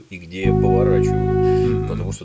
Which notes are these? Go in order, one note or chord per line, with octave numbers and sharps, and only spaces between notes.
G#1 F#4